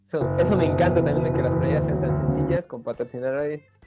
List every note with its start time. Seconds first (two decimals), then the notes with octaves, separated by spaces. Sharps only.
0.21 F#1
0.40 B2
0.59 F#1
0.77 E2
0.96 F#1
1.15 B2
1.34 F#1
1.53 E2
1.72 D2
1.91 F#3
2.09 D2
2.28 C#3